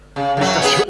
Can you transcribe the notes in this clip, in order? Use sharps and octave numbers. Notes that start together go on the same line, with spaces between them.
C#3
F#2 F#3
B3 G#4